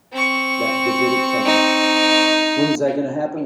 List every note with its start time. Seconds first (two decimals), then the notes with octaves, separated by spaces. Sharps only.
0.13 C4 C#6
1.46 D#4